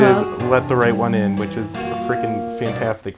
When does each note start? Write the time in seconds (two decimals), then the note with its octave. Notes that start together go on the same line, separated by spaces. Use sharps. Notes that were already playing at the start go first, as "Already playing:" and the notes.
0.05 F#4 G#4
0.40 E2 C3 D4
0.82 G3
1.37 E3
1.74 A#3 F4 F#4
2.66 B2 D4 D5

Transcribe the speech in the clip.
Uh-huh. let the right one in which is a freaking fantastic